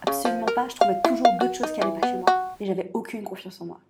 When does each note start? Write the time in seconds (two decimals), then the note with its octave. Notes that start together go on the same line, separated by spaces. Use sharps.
0.07 C#3
0.25 F3
0.48 A#4
0.81 F5
1.05 E4
1.25 F5
1.41 F#4
1.63 D#4
1.82 E3
2.03 B3
2.27 F#4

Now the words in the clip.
Absolument pas. Je trouvais toujours d'autres choses qui allaient pas chez moi. Et j'avais aucune confiance en moi.